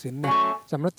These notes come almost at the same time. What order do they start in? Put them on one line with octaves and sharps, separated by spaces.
F#3 C#4 A3